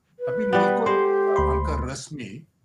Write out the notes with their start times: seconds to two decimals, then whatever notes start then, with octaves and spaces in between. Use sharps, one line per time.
0.19 B4
0.53 G3 B3
0.86 G#3 G4 A4 C5 C6
1.36 D2 B5 C6